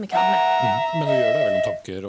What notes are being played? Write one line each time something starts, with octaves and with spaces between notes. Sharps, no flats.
E5 F#5 A#5
D#5 E5